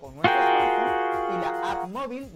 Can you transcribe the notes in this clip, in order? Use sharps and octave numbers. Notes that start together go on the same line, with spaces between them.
F4 F#4 G#4 A#4 G5